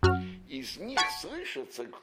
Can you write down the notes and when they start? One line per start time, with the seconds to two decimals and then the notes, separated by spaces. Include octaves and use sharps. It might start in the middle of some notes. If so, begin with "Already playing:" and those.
0.03 F#2 F#4 F6
0.97 F#5 A5 C#6 G#6 B6 D7